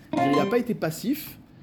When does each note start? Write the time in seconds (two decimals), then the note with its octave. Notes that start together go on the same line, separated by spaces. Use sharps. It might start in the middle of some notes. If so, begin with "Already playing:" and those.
0.13 D#4
0.17 C#4 F4
0.27 C4
0.33 C6
0.38 G3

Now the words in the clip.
Dire, il n'a pas été passif.